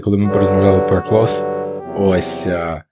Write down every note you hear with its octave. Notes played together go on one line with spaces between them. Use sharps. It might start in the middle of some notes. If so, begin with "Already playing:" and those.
G2 D3 F#3 F#4
G2 D3 F#3
E2 C3 F#3 G4